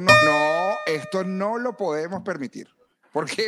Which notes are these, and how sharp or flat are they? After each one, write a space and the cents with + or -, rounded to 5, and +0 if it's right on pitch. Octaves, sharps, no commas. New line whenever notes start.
D#5 -35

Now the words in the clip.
no? No, esto no lo podemos permitir. Porque